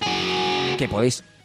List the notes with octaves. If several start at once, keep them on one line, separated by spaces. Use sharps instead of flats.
F#4 G#4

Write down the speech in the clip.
Que podéis,